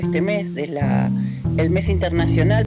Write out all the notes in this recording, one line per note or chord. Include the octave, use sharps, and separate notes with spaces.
F3
C3 G3 G#3 A#3
F2 B2 E3
E2
A#1 A#2 E3 C#4